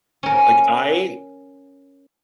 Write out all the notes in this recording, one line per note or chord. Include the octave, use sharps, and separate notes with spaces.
C#4 A#4